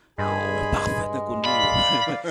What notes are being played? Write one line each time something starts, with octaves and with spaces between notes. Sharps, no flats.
G2 G#3 G#4 G#5 B5
D5 F5 B5